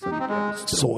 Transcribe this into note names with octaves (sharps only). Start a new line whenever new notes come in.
G4
D#4
C4
G#3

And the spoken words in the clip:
så ligger de Så